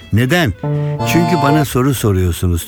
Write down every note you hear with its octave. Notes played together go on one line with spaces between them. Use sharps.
D3
A#2 D4 F4 A5
A#3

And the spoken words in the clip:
Neden? Çünkü bana soru soruyorsunuz.